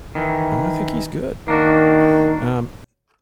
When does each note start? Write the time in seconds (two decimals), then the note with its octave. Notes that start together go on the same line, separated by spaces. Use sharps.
0.15 D#3 E3
1.48 D#3 A#3 D4 F#4